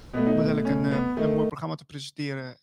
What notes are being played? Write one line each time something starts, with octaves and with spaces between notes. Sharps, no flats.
B2 A3 B3
D#4
C#4
B3
D#3 A3